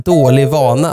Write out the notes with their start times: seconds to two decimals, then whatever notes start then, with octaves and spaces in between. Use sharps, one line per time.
0.11 E5
0.28 A4
0.44 A4
0.60 C5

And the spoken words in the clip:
dålig vana